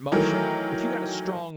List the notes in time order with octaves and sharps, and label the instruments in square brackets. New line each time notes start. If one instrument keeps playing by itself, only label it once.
[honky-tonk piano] D#3 E3 F#3 A3 A#4